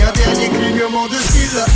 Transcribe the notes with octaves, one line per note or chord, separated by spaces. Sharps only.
F3 G3 B3 C#4 F#4 G#4
G2 F3 F#3 A3 A#3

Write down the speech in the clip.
Un dernier clignement de style,